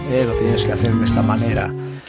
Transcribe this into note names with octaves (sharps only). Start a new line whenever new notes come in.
A#4
G#4
G#2 F#4
C#4
G#2
A#3
A#3 C#4
C#3 F#4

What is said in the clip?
¿eh? lo tienes que hacer de esta manera.